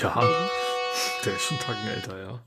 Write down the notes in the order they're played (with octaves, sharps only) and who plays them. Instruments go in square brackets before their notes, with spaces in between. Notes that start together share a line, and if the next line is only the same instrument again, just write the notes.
[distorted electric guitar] F#4 [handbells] B4 D6